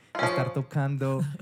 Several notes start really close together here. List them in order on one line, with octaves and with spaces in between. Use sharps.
F4 C#4 F3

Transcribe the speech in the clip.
Estar tocando